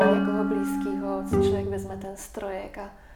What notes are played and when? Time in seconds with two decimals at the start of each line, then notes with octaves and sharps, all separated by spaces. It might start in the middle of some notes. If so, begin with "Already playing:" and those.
0.01 G3 C#4
1.31 E2 G2 G4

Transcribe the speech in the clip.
pro někoho blízkého člověk vezme ten strojek a,